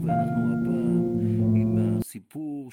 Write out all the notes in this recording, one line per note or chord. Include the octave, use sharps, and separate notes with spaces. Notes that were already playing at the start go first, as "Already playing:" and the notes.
Already playing: C#3 E3
A#2 F5
A#2
F3
F3
A2
A2
F3